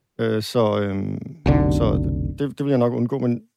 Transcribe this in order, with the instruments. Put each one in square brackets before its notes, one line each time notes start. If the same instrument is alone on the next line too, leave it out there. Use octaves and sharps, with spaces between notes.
[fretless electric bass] F1 B1 D3